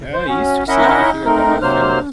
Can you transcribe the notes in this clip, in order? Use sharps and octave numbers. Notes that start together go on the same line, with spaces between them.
C5
F#3 C#4
C#4 E4 A#4 D#5 E5 F#5
A3 C4 D#4 A#4
C3 F#3 A#3 C5 F6